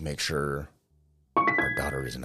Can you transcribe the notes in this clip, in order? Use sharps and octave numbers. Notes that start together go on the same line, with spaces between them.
C#6
B6
G#6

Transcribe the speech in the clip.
make sure our daughter isn't